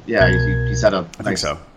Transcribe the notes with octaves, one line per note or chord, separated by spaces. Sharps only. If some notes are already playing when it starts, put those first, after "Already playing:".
C2 B2 A#4 G#6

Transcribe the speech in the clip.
yeah, he, he's had a I nice think so.